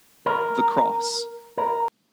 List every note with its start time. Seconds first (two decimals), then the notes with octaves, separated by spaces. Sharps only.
0.26 A#4
1.58 A#4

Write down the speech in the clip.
the cross.